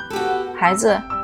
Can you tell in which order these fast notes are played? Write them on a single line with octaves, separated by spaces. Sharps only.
A4 G4 F#4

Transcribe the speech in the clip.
孩子，